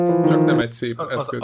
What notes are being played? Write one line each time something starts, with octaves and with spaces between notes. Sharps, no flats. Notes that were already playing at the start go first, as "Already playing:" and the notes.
Already playing: F3
E3
D#3